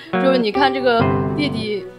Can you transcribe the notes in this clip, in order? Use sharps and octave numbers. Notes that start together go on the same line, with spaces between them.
F#3 A#3
G4
G1 C3 C4 B4 C5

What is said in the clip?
就是你看这个弟弟。